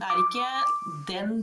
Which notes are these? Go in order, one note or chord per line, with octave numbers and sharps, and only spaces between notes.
D6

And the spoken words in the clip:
det er ikke den